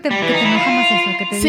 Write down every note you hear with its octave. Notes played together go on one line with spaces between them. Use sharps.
G3
E3
D#4
E4
F4